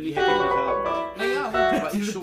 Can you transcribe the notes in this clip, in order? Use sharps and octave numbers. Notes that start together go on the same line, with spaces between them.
F#4 G4 G5
B4 B5
C#5 C#6
B4 B5
C#5 C#6
E4 D5 D6
G4
F#4 E5 E6